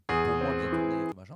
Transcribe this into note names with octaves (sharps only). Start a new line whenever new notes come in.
E2 G#4
C4
E3